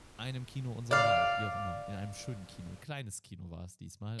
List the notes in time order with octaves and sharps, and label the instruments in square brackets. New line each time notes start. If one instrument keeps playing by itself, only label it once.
[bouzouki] D5 F5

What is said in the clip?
einem Kino unserer Wahl, wie auch immer. In einem schönen Kino. Ein kleines Kino war es diesmal.